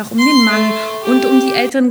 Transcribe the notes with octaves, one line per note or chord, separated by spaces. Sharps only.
C6
A3
G4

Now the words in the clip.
auch um den Mann und um die älteren